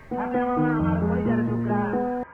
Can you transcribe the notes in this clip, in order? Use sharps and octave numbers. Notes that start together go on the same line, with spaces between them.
B3
B3
D#3
F2
G#3
A#2
A#2
G#3
B3